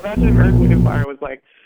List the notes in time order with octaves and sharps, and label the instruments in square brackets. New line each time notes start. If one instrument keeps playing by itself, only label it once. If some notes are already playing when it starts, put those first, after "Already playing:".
[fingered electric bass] A#1 B2